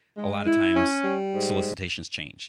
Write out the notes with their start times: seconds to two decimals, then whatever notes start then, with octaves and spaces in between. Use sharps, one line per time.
0.16 G#3
0.45 E4
0.75 C#4
1.04 G3
1.33 G#2